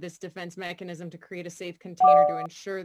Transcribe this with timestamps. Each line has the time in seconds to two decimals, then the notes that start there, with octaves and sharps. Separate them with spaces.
2.00 F#5
2.04 D6
2.08 D5